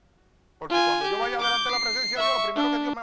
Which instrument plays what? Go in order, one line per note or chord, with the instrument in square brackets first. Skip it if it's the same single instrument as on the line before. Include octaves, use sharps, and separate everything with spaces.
[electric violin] F4 G#5
G4
D6 G6
C7
E5 C#6
D4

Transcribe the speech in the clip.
Porque cuando yo vaya delante de la presencia de Dios, lo primero que Dios me